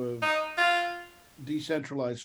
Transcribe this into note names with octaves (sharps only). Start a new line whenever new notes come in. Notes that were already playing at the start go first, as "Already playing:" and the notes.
D#4
F4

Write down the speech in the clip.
of decentralized